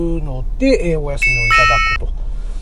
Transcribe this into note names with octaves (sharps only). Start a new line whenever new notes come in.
C#7 E7
E6 A#6 D#7 E7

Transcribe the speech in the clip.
ので、えーお休みをいただくと